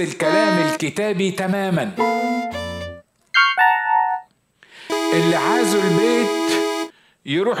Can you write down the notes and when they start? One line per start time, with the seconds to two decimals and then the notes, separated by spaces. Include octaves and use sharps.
0.22 D#4
1.97 A#3 B3 A4 F5 B5
2.52 F2 D5
3.34 C#6 F6 G6 C7
3.58 F#5 A5 A#5
4.90 E4 G#4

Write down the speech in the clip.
الكلام الكتابي تماما. اللي عازوا البيت يروح